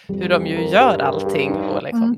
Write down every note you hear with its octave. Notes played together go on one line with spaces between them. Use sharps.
F2 G3
G4
A#4
G2 G4
A#4
G4
D#4